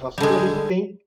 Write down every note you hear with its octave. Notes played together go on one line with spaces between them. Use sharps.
D3 G3 G#3